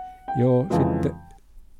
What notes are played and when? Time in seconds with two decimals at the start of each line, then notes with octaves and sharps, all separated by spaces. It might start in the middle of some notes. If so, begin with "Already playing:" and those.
Already playing: F#5
0.28 G5
0.70 F2 C#3 E3 G#3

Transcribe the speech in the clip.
Joo, sitten